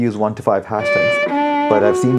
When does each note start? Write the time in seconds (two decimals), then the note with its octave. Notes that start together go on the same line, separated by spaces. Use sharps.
0.82 D5
1.30 D4
1.83 F#4